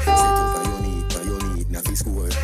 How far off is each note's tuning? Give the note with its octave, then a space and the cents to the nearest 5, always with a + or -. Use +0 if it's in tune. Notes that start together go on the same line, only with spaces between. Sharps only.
G4 +15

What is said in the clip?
Set you by your need, by your need, na score.